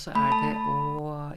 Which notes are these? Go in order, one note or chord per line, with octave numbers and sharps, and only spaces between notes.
A3 B5
A5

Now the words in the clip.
så er det å